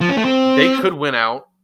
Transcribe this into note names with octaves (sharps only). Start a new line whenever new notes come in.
F3
C#4
A3
C4